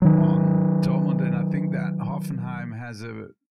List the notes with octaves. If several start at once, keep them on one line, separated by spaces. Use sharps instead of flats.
D#3 F#3